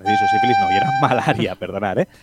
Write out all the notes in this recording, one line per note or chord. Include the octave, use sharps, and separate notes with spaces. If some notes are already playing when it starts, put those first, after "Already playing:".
G5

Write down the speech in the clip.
Dicho sífilis no, era malaria, perdonar, ¿eh?